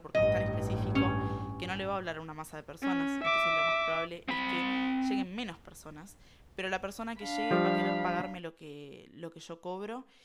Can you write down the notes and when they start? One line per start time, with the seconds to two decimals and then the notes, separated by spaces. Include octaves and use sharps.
0.15 A1 G2 D#5
0.95 C#4
2.82 C#4
3.23 E5 D6
4.28 C4 B5
7.22 D4 F5 B5
7.51 F3 G3